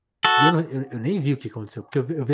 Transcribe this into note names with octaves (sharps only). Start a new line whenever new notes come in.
F#4 A4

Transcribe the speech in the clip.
e eu, não, eu, eu, nem vi o que aconteceu, porque eu vi, eu vi